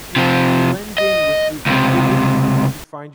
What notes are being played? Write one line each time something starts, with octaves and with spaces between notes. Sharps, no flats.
C3 F3
D#5
C#2 C3